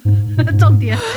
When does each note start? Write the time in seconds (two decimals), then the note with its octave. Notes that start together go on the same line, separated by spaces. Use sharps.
0.05 G#2
0.37 A#2
0.52 G#2